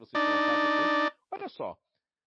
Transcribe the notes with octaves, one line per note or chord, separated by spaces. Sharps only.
D4 D#4 D5